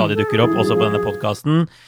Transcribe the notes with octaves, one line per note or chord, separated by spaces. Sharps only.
A4
G#4
E3 E4
F#3 F#4
G3 G4
F3 F4 G#4